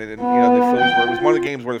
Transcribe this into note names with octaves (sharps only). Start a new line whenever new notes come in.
B3
G5
F4